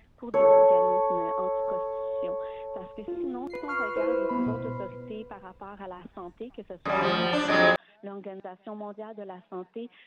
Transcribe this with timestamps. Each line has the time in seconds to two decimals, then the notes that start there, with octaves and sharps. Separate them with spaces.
0.34 A4 C#5
3.08 F4
3.50 B4 C7
3.68 C#6 F6 C7
3.96 E4 B4 C5
4.29 B3 B5
4.46 B2
6.85 F#2 G3
7.01 F3
7.32 D4
7.48 F2 F#3 G#3